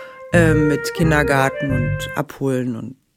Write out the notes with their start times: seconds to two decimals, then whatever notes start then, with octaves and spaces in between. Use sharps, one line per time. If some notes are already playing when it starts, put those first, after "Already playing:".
Already playing: C5
0.33 A#1 A#2 F3 G#3 A#4
0.94 G4
1.01 C2 C3 F3 A#3 G#4
1.18 A#4
1.34 C5
1.51 D5
1.69 G#1 G2 D3 C5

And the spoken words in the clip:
Äh, mit Kindergarten und Abholen und